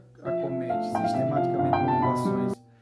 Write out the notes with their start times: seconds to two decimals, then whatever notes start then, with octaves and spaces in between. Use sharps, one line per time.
0.25 F3 E5
0.47 F3 E5
0.70 A3 F5
0.91 A2 G5
1.04 F5
1.14 C3 E5
1.36 F3 F5
1.58 G1 F5
1.73 G5
1.80 C3
1.88 A5
2.02 B2 B5
2.25 G3